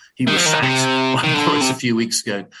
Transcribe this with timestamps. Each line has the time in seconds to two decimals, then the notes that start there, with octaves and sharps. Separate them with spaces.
0.27 D#3
0.36 F3
0.46 D#3
0.63 C3
1.23 D#3
1.34 D3
1.61 C3